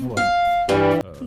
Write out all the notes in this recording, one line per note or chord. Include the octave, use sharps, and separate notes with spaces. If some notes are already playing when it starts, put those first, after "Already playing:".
F5
G2 E3 G3